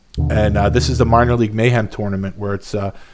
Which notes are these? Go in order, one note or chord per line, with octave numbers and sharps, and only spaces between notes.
D#2 B2 D3